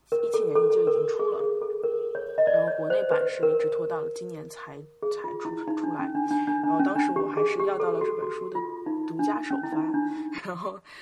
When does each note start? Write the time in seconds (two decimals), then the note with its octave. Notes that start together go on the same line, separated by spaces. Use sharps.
0.12 A#4
0.34 A4
0.55 A4
0.70 A4
0.87 A#4
1.19 G#4
1.40 G#4
1.62 A4
1.83 A#4
2.15 C#5
2.38 D#5
2.47 D5
2.68 C#5
2.90 C5
3.11 B4
3.43 A#4
5.02 G#4
5.24 F4
5.45 E4
5.68 D#4
5.84 D4
5.99 C#4
6.15 D4
6.31 D4
6.47 D4
6.64 D4
6.80 C#4
6.96 D4
7.16 G4
7.37 G#4
7.60 G4
7.80 A4
8.01 F#4
8.22 F#4
8.55 F4
8.86 D#4
9.19 D4
9.51 C#4
9.63 E4
9.72 D#4
9.94 D4